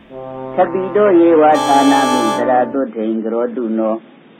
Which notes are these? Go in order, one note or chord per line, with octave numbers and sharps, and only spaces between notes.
C3
D4 A4 G#5 D6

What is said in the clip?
သပိတောယေဝဌာနာမိတရာတုထိန်ကရောတုနော